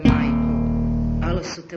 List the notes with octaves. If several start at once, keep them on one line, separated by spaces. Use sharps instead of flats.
D#1 A2 A#3 C4